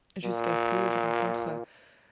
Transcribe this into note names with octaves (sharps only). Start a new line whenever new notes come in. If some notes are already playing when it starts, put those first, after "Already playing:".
A#2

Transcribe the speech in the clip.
jusqu'à ce que je rencontre,